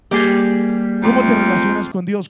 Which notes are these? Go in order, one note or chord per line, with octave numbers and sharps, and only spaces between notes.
G3 A#3 G4 G#4
F2 A3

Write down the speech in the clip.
¿Cómo te relacionas con Dios?